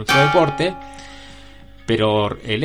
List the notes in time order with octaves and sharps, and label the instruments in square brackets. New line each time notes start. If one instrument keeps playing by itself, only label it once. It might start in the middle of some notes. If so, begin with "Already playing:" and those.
[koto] C#4 D5 G5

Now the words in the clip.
otro deporte. Pero el